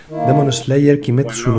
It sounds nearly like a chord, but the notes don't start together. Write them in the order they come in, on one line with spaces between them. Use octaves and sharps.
D#3 E4 A#3 A3